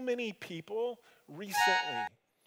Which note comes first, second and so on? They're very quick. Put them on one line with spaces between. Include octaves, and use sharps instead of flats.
G#5 A#5 F#5